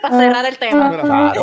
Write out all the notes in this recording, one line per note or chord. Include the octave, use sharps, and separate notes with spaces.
B3
D4
C#4
D4
C#4
D4